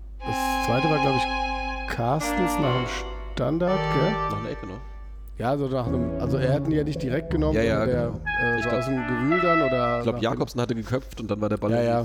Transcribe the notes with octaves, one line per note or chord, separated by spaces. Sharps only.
C4 G#5
A#3 D4
C3 E3 F#4 F5 C6
D#3 G4 A4 D5
E2 C#4
C#3
D2
E3
E3
C#2
D2
D#2
F3
D#2
G#5
E5
D4
E5